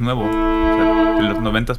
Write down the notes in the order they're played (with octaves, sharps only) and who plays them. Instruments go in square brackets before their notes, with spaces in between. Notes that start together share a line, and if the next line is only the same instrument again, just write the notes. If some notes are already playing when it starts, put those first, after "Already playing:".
[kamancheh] A3 E4